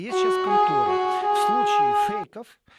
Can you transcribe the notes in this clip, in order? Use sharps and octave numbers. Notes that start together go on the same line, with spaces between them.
F#4
G#4
F#4
G#4